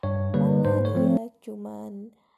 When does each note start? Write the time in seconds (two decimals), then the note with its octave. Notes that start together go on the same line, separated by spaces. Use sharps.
0.03 G2 C#5
0.34 D3 G3 A#3 B4
0.65 G#2 C5
0.85 C#5
0.95 F3 A3 C4